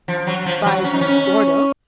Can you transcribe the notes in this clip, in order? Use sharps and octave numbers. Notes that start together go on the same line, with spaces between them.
F3
F#3
F3
F#3
C#4
D#4
C#4